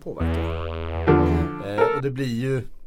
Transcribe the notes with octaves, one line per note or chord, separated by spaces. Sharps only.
E2
D3 F3
A4 A#4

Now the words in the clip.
påverka. Mm. Eh, och det blir ju